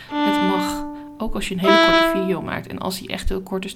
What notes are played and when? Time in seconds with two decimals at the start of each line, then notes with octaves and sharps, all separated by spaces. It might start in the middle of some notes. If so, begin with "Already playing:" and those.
0.12 D4
1.66 E4